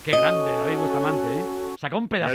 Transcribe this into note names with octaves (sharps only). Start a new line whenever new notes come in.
C#4 F#4 A4 D#5